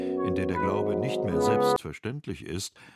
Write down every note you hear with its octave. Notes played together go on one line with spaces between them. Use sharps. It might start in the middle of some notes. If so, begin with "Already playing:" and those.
Already playing: F#2 F#3 B3
C#5
G#1 G#2 F#3 B4
C#2 C#3 G#3 B3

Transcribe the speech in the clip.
in der der Glaube nicht mehr selbstverständlich ist,